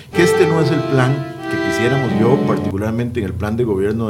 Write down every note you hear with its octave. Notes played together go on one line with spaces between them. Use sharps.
F#2 G4 A4
E4 F4
E4 G4
D3 F#3 G#3